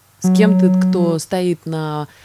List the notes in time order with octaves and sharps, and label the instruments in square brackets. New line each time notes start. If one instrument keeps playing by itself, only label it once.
[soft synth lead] F#3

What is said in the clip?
с кем-то, кто стоит на